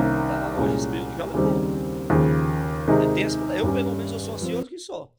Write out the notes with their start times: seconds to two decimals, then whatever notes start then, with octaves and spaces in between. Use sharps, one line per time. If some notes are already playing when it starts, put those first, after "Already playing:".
Already playing: C2 C3 D#3 A#3 C#4
0.57 C2 A#2 G#3 C#4
1.34 D#2 C#3 G3 C4 D#4
2.10 D#2 C#3 F3
2.87 C3 D#3 G#3 D#4
3.63 G2 G3 C#4
4.42 F3 C4